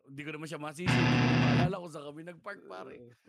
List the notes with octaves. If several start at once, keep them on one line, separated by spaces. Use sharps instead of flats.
D#2 B2